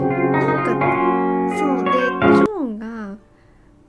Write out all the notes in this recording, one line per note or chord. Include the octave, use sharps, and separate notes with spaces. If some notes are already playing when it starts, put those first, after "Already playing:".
Already playing: C#3 F#3 C4
F4
D#4
D#4
F4
F#3 A#3 C#4 F4
G#4
C#5
C5
F3 G#3 C#4 F5